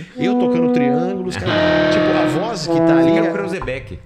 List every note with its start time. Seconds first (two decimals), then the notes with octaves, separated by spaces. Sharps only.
0.17 B3
1.47 F3 D#4
2.67 E3